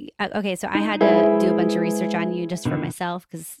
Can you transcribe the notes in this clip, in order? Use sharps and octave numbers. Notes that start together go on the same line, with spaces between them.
D#4
G#3 E4 G#4 B4 C5
B2 D3 D#3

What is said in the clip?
uh, okay? So I had to do a bunch of research on you just for myself because